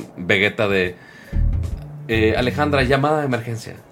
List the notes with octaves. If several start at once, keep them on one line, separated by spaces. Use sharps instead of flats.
D#1 A#1
A1 E2
D3
F2
F#2
C#2